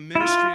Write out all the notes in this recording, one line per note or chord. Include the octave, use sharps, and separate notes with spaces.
E4
F4